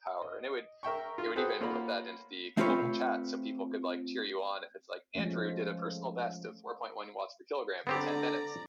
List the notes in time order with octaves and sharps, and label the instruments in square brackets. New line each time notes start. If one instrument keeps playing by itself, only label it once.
[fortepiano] D#5
A#4 E5 G5 C#6
F4
F#4 G#4 A4 B4 C5 G5
A#3 F4 C#5 F5 F#5 B5
[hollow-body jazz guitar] A3 C4 F4 G4 B4 C#5
[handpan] F3 G#3 A3 C#4
[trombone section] D3 [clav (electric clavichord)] B3 C4 G4 [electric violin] D5 A#5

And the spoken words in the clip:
power. And it would it would even put that into the global mm-hmm. chat so people could like cheer you on if it's like Andrew did a personal best of 4.1 watts per kilogram for 10 minutes.